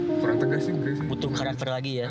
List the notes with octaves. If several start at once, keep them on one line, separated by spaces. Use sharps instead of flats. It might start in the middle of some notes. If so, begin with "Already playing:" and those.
Already playing: D4 F4
D#4
D4
F4
B3 G4
D4
D4
D#2
D3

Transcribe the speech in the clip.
kurang tegas juga sih butuh karakter lagi ya.